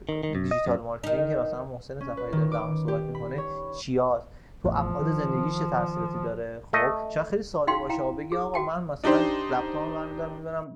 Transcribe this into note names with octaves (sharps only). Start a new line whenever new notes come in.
D#3
D#3
F#2
D#5
F#2
D#3 D#4
C#4
B4
D#3
D6
G4
B5
C#5
A1 E2 A2 F3
D#3
A3 D#5
D#4 F#4 F5 G5 C6
E4 F5 G5 A#5
G#4
F#4 G5 A5
D4 D#4 G4 C5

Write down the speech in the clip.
digital, marketing که مثلا محسن صفری داره در صحبت می‌کنه چیاست؟ تو ابعاد زندگیش چه تاثیراتی داره؟ خب شاید خیلی ساده باشه. بگی آقا من مثلا لپتاپم برمیدارم می‌برم